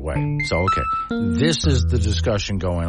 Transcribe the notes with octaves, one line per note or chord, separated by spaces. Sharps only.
D3
C7
E6
A#3
E2